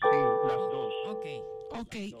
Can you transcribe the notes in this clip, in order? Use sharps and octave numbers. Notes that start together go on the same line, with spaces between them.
A4 B4 G5 D6 A6